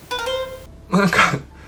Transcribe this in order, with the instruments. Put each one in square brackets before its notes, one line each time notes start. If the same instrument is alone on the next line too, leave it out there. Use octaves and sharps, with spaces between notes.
[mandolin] B4
A#4
C5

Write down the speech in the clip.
なんか、